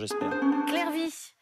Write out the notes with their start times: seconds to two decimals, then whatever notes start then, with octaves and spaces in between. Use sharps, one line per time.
0.10 G#4
0.21 D4
0.31 C5
0.42 C#4
0.52 D4